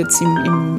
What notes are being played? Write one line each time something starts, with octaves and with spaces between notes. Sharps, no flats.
E2 F6
A#5
E2
A#5
C3 G6
D6
C3 C6